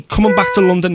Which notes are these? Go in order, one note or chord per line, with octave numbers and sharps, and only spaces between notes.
B4